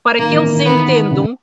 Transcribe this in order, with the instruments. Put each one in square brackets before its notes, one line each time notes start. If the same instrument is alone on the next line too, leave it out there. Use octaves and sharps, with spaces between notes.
[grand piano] D#3 [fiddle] A#3
[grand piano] E3
D#3
[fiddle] B3
[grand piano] C#3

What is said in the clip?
para que eles entendam